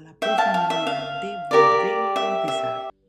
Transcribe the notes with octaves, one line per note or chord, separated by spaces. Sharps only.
E5 G5
F5 A5
F5
E5
F5
G4 A#4 D5
E5
E5